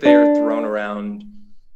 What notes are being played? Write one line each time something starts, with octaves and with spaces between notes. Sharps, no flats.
D4